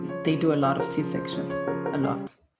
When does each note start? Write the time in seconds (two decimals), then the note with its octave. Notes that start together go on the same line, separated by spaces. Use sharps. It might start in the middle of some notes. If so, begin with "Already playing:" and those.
Already playing: C#3 F3
0.09 C#5
0.27 C#3 F3
0.62 C#3 C5
0.65 F3
0.80 A#4
0.97 C#3 F3
1.15 C5
1.32 C#3 F3 C#5
1.50 C#5
1.67 C#3 A#4
1.71 F3
1.86 A#4
2.03 C#3 G3 G#4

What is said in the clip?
they do a lot of c-sections a lot.